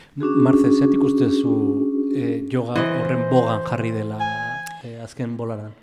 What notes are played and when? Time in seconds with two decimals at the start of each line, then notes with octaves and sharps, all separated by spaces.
0.20 C#4 D4 F#4 G#4
2.75 E3 C5 D#5
4.20 G#5